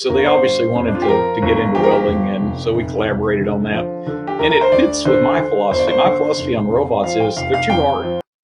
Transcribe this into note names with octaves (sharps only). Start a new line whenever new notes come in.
G1 A#4
C5
G3
F2
D4
F4
G4
F3 A#4
G1
F3 G4
A#4
G4
G1
F1
F1
F1
D3
F3
D3
G4
D2 A#4
A#4
C5
D2 D5
D3 C5
D3
G1 C5
D5
C5
D3
F1
F2
F3 F5
G5
F1 F5
F5
F2 G5
F3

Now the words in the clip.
So they obviously wanted to to get into welding, and so we collaborated on that. And it fits with my philosophy. My philosophy on robots is they're too hard.